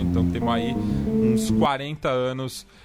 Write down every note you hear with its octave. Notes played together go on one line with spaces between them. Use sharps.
F2
A#3
G#2
C#2
A3
A2